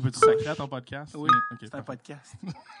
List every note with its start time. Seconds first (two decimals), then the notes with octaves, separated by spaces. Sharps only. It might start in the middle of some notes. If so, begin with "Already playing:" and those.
0.23 A4
1.29 D#6 G#6